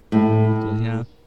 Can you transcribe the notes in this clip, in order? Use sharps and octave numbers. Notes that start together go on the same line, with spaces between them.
A2